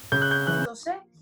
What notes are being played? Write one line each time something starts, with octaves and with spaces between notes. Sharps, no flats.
C#3 G6
F#6
G6
E3 F#6